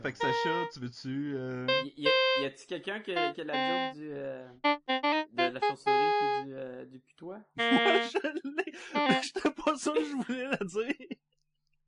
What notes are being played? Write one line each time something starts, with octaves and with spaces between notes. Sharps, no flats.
A#4
C5
C5
F4
C4
D4
C4
D4
D#4
F4
G#4
G#4
A#3
D4
C4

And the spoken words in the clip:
Fait que Sacha, tu veux-tu euh... Y, y, a- y a-tu quelqu'un qui a, qui a la joke du euh, de la chauve-souris puis du euh, du putois? Moi, je l'ai, mais j'étais pas sûr que je voulais la dire.